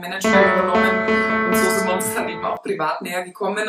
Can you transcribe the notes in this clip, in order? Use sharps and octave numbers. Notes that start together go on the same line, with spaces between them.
A3
G3
F#3
A3
A3
A3
A3